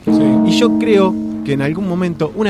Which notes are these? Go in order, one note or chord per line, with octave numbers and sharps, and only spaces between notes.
A3 D#4